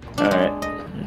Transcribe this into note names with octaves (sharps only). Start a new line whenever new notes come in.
D4
G#3
D#5